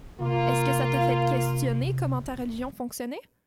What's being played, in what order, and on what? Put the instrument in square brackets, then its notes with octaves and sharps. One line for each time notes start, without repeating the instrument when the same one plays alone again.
[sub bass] C3 [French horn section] A#3 F4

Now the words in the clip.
Est-ce que ça t'a fait questionner comment ta religion fonctionnait?